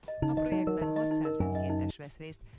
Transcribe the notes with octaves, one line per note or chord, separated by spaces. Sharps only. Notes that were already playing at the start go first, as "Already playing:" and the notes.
D#5
C#3 D#4
D#3 D#5
F#3 D#4
F#3 A#4
D#3 D#4
D#5
D#4
A#4
F#2 G#5
D#5
D#4